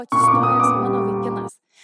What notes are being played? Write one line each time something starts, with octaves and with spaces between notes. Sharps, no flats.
A#2 C#6
C#6
D6
A#2
D#6
B3
D6
G3